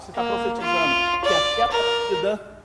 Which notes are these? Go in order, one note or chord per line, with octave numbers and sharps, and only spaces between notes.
A#3
F4
D5
A#4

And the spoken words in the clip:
você está profetizando que aquela vida